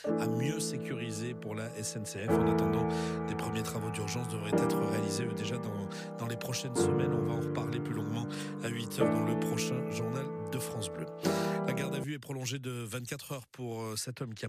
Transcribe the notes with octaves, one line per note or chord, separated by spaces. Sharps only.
E3 A3 D4
E2 E3 A3 E4 A#4
E3 G3 A#3 D4
G2 D3 F3 A#3
E3 A3 D4 A4
E3 G3 A#3 E4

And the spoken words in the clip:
à mieux sécuriser pour la SNCF en attendant des premiers travaux d'urgence devraient être réalisés eux, déjà dans, dans les prochaines semaines. On va en reparler plus longuement à 8 heures dans le prochain journal de France Bleu. La garde à vue est prolongée de 24 heures pour euh, cet homme qui a